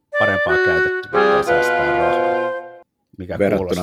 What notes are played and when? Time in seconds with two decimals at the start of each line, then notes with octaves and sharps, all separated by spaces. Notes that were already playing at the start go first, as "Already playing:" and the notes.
0.13 D5
0.48 F#4
1.13 C3 F3 G3 G#4
1.47 B2 F4 B4
2.00 C5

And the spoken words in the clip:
parempaa käytettävyyttä ja säästää rahaa. Mikä verrattuna kuulostaa...